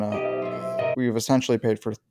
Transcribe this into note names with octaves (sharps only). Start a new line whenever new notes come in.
B1 G4 D#5
C5 E5
E4 F4
C3 A#4 D#5